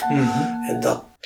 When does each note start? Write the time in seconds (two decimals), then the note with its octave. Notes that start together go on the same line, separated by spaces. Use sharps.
0.02 A#3 F#5 A5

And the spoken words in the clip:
Mhm. En dat